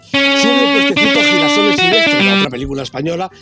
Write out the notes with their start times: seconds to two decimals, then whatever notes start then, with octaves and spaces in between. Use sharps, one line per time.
0.14 C#4
0.97 D4
1.05 C#4
1.16 D4
1.78 F#4
1.93 E4
2.07 D4
2.20 G3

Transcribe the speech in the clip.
Sube un puestecito Girasoles Silvestres, la otra película española.